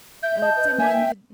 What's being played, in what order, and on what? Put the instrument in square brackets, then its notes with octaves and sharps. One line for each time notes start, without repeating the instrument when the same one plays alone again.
[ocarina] E5 [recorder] G6
[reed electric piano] D#5 [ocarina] A5
[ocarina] B4
[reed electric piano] A#3 [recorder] E5 [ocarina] G#5
[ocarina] G5